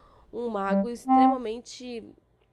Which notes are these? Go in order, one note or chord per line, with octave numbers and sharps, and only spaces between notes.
G3
C4